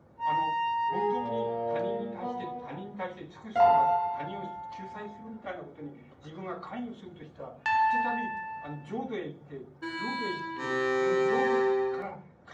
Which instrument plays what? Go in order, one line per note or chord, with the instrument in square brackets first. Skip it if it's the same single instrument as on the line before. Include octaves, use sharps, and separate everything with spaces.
[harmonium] A#5
G#4
A#2
B3
[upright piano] F5 A5
[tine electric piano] A5
[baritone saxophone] E4
[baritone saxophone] C3 [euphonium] G4